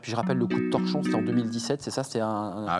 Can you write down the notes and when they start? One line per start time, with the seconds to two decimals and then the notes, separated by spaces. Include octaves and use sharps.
0.23 F#3
0.50 B3 D#4 F#4
0.78 F#3
1.05 B3 D#4 F#4
1.32 A#3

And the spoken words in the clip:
Puis je rappelle le coup de torchon, c'était en 2017, c'est ça C'était un, ah